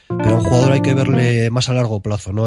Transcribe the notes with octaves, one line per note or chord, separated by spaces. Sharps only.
A#2 F3 F4
D4
E4
E4
A2 F3 D4
E3 A#3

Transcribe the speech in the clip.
pero a un jugador hay que verle más a largo plazo, ¿no?